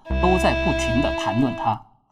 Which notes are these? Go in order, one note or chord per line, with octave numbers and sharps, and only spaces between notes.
C2 E4